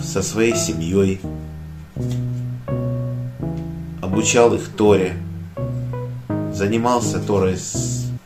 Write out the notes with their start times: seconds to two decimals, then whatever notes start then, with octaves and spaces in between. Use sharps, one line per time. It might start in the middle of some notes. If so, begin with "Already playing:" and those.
Already playing: C#2 C#3 E3
0.51 G#2 E3 E5
1.24 D#2 D#3
1.96 C#2 B2
2.68 C#2 B2 C#5
3.40 D#2 C#3 E3
4.13 G#2 D#3 B4
4.86 F#2 E3
5.57 C#2 B2 C#5
5.93 B4
6.29 G#2 D#3 D#4
7.02 G#2 D#3
7.74 C#2 B2 E4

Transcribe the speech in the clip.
со своей семьей, обучал их Торе, занимался Торой с